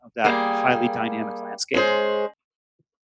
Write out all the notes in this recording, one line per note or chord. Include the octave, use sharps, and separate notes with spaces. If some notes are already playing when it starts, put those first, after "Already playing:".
G3 A#3 G4 G#4
G#3 C#4 G#4 C5